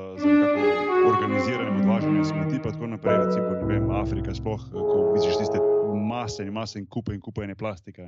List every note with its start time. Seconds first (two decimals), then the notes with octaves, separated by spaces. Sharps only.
0.19 D4
0.59 G#4
0.92 F#4
1.31 C4
1.63 G3
2.02 D#3
3.05 F#3 A4 B4 D#5 E6
3.62 C2 A2
4.76 D#2 A2 G#4